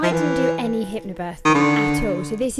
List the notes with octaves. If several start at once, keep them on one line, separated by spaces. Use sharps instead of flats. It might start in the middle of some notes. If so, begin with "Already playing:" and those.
F3
E3
D#3
D3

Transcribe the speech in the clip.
I didn't do any hypnobirthing at all, so this